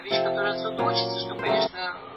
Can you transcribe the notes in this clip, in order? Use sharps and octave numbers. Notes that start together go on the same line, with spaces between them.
C3 F3 C4 A4
A#2 F#3 A#3 C#4
C5
C#3 F#3 A3 C4 A#4